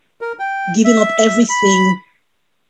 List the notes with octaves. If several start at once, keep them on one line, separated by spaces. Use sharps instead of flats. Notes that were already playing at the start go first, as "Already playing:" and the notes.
A#4
G5
E5
B5